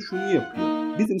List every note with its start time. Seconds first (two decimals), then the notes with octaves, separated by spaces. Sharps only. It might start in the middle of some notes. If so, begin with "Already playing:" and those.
0.10 F4 F#5
0.51 A#3 D#4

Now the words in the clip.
şunu yapıyor. Bizim